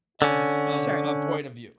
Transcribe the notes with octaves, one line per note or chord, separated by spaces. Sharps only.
D3 C#4